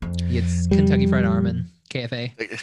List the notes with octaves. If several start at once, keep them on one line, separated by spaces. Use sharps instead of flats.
F2
G3